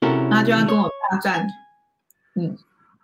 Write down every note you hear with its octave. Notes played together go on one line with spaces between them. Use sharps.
C3 C#4 E4 F#4 A4 A#4
C#5
G#5